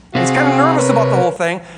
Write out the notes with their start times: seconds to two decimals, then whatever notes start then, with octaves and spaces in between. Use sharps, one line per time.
0.15 C3 C4 F#4 G#4 F5
0.78 A#4 B4 C#5